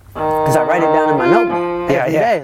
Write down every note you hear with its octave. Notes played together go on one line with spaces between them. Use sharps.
D#3
D#3
F4
F3